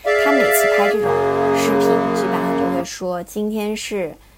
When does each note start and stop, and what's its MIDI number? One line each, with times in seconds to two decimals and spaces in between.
0.06 2.19 68
0.06 0.90 74
0.06 0.90 76
0.06 0.90 77
1.01 2.80 42
1.01 2.80 49
1.01 2.80 58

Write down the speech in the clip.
他每次拍这种。视频基本上就会说今天是